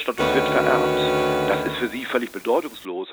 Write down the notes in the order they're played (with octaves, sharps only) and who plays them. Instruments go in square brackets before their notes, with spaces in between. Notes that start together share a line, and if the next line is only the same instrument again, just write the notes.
[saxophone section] D2 D#3 C#4 F#4 B4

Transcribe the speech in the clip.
Status wird vererbt. Das ist für Sie völlig bedeutungslos